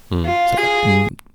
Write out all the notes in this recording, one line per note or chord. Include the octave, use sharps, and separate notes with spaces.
F4
G#4